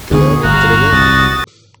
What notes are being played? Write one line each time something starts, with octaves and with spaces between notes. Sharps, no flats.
D2 D3 B3 G#4 C#6
G1 F#4 F5 A#5
C2 D#6 A6